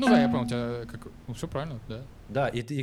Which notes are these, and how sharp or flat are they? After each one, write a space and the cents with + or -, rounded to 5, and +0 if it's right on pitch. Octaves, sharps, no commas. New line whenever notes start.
A#3 +20